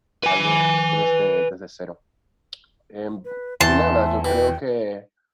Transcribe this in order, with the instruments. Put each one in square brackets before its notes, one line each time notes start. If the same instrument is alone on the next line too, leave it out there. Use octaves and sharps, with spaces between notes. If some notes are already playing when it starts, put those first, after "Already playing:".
[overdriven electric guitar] B4 G#5
[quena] B4
[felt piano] E2 [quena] E5 [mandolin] A5 C6
[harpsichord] E3 [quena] G5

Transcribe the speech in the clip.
algo desde, desde cero. Em, y nada, yo creo que